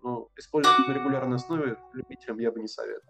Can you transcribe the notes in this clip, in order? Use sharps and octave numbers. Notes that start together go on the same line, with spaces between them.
F#4 F#5 D6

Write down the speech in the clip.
Но использовать на регулярной основе любителям я бы не советовал.